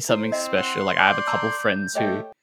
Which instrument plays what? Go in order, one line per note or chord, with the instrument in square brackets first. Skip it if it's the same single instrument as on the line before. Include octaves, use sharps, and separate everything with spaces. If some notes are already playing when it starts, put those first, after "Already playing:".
[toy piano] E4 [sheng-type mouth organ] C5
[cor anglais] C4 [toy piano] D#5
[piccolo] F#5 [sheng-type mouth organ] C6
[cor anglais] D5 [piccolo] G6
[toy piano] A5 A#5 E6
[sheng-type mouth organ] A3 [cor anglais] G4 [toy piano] C#5 D#5 G5